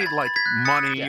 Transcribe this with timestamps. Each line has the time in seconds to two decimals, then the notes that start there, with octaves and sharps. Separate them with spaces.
0.01 G#6
0.06 B5 A6
0.25 B5 A6
0.36 G#6 B6
0.46 F#6
0.65 D#6 A6 C#7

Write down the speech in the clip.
need like money Yeah.